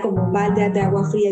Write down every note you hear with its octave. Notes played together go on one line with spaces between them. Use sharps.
A#2 F3
F#3
A#2 D#3